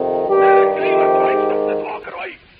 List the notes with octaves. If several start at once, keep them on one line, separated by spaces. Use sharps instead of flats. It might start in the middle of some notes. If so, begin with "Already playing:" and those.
Already playing: F2 C3 D#3
G2 D#3 G4
F2 C3 D#3 G4
G#2 D#3